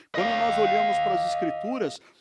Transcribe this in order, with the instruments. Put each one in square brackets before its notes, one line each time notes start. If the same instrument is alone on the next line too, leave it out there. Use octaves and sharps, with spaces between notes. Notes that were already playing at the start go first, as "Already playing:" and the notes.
[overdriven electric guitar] D#5 F5